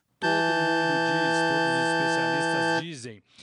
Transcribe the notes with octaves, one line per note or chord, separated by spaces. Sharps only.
E3 A5 G6